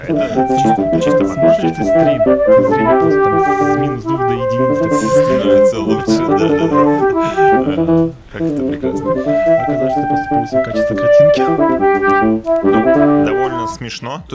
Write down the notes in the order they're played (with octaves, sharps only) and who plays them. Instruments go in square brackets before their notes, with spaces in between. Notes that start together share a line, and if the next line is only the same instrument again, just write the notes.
[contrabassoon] E3
[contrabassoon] D3 [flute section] E5
[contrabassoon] C3 [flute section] G5
[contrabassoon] C3
A2
[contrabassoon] G2 [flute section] E5
[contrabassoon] E2
[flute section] C5
[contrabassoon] D3
[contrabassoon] G2 [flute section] E5
[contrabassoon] E2
[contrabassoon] E2 [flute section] G5
[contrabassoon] A2
[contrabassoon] G2 [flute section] E5
[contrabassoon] E3 [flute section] G5
[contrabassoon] D3 [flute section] E5
[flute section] E5
[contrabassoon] C3 [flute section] D5
[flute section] D5
[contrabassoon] A2 [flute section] C5
[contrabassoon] G2
[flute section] C5
[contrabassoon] G2 [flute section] A4
[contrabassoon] A2
[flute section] E4
[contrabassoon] C3 [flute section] G4
[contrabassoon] E3
D3
E3
D3
D3
[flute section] E4
G4
C5
[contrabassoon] C3
D3
E3
D3
A2
D3
C3
[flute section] D5
[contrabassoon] G2 [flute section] C5
[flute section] E4
[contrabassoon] A2 [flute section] G4
[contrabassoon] A2 [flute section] E4
[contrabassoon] D3 [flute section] G4
[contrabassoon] E3 [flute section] A4
[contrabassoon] D3 [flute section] A4
[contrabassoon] E3 [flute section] A4
[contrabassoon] D3 [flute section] C5
[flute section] A4
G4
E4
G4
[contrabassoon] A2
C3
D3
E3
E3
E3
D3
C3
D3
[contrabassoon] C3 [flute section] A4
[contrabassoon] G2 [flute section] A4
[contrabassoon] G2 [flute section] C5
[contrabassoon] C3 [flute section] D5
[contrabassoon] D3 [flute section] E5
[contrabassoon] E3
[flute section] G5
[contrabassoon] D3 [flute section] E5
[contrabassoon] C3
[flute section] G5
[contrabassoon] D3
D3
D3
[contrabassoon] C3 [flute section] E5
[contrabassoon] A2 [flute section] D5
[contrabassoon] A2
[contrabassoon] G2 [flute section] D5
[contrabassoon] C3 [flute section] G4
[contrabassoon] E3
[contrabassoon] D3 [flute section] E4
[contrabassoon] C3
[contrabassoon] G2 [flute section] G4
[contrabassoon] G2
[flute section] G4
[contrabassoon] G2
A2
[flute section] E4
[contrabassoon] G2 [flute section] G4
[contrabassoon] A2
[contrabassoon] C3 [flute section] E4
[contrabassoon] D3 [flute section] E4
[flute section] G4
G4
E4